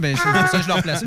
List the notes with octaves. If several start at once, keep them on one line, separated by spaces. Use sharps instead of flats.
F4
G#4
F#4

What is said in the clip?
Ben, c'est pour ça que je l'ai replacé.